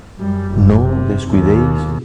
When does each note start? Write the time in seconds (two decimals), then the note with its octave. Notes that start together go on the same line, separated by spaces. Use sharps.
0.18 F#2 G3
0.50 F#1
0.82 C3
1.29 D#2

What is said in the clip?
No descuidéis